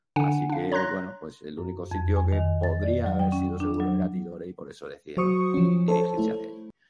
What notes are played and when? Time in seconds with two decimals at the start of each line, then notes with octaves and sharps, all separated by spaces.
0.16 D3 D4 F#5 G#5
0.49 D4 F5
0.72 C#5 A#5 C6 F#6 A#6
1.58 F#2
1.91 F2
2.16 G#5
2.32 D#3
2.63 A6
2.83 D5
3.06 F#3
3.19 G5
3.32 C#4
3.60 D4
3.80 F#3
5.17 F#3 F#4 C5 C#6 D#6 C#7
5.54 F3 C#4
5.88 A4 C5 C#5 A5
6.17 A3 E4